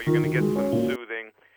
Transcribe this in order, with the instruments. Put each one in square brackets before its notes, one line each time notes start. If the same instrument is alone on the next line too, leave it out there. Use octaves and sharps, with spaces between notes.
[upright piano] D#3 [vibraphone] F4
[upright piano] D#3 [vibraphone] F#4
[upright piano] G#3
C#4
A#2